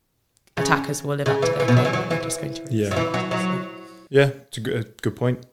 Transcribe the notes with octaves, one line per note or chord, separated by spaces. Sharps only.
C#3
C#3
E3
E3
B2
F#3
E3
F#3
E3
F#3
E3
F#3
F#3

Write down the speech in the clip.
attackers will live up to their claim that they're just going to release Yeah. the data. So Yeah, it's a good, a good point.